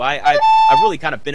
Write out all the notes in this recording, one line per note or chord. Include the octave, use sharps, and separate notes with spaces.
F#5
D5
A5